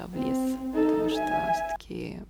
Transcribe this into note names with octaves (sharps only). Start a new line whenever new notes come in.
C4
D#4 A4
E5 G#5